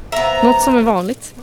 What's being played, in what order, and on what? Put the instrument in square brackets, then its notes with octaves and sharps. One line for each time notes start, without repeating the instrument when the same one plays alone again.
[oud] C3 [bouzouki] B3 E5 [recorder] A#5